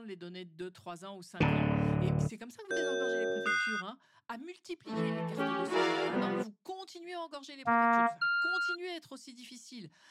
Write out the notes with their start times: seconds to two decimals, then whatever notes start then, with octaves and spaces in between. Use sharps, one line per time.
1.40 D1 D3
2.71 F#2 G6
3.46 D#6 F#6 C7
4.88 E3 A3
5.37 C#4 G4
5.70 E4 F#4 G#4 A#4 D5 F5
6.11 C3 F3 G3 B3
7.67 A#3
8.21 F6